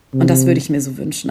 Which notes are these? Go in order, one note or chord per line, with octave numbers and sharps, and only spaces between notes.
C3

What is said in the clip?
Und das würde ich mir so wünschen.